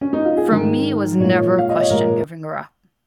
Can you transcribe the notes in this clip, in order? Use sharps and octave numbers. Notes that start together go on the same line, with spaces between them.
C#4
D#4
F4
G#4
G#2 D#3 G#3 A#4
A#2 F3 G#3 C#5
F5
D#5
C#5
A#2 G#3 A#4